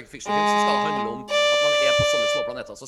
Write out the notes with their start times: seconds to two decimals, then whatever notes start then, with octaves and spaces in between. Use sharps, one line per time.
0.26 G#3
1.30 D5